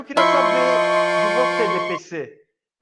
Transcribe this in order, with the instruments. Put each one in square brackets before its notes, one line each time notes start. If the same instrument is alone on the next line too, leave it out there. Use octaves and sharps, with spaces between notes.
[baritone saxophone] F3 [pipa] E4 [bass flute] D#5 [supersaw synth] C6 C#6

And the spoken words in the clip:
eu queria saber de você, DPC,